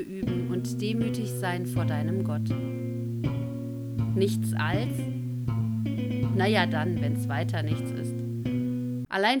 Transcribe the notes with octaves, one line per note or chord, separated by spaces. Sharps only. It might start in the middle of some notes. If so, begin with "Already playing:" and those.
B3
B2 A#3
B2 B3
A2 C4
A#2 C4
A#2 C#4
A2
B2 D4
C#4
C4
A2
C#4
B3
B3
A2
C4
A2 B3
A#2 C4
B2 B3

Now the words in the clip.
üben und demütig sein vor deinem Gott. Nichts als? Na ja, dann, wenn's weiter nichts ist. Allein